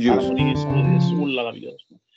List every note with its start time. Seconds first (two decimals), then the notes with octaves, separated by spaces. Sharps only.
0.09 G3
0.24 C4
0.39 D3
0.55 D3
0.70 C#3
0.84 F3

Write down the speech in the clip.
Views. Άρα μπορεί να το δεις όλα τα βίντεο, ας πούμε.